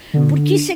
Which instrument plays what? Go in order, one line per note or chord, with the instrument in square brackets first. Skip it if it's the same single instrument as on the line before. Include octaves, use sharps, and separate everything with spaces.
[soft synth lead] D3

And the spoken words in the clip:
Porque isso é